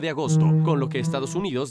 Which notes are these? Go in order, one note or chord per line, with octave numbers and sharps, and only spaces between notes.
D#3
E3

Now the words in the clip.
de agosto, con lo que Estados Unidos